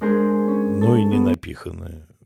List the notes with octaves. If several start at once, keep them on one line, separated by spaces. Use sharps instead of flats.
G#3 D4 G#4 A#4 C5
C#4
A4
B3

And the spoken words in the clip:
но и не напиханные.